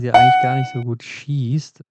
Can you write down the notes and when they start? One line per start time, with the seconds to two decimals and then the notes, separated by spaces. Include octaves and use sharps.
0.14 F#5